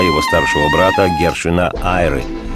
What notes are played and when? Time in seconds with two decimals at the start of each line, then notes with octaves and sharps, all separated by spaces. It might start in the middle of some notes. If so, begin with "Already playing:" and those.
Already playing: C6
0.27 A#5
0.94 G#5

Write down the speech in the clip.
его старшего брата Гершвина Айры.